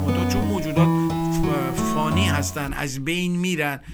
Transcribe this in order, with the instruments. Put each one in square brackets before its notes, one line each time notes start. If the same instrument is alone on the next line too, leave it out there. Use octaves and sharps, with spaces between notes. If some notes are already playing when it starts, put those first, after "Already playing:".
Already playing: [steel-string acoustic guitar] F#2
B3
D#4
E3
E3
F#3
A3
F#2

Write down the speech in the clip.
متا چون موجودات فانی هستن از بین میرن.